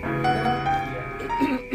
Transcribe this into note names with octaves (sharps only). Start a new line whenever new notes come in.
D2 C#3 E3
F#5
F#5
G5
A#5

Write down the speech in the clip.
Bener kan? Iya.